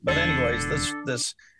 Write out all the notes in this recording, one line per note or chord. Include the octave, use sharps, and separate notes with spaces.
E1 D3 A4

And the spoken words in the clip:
But anyways, this this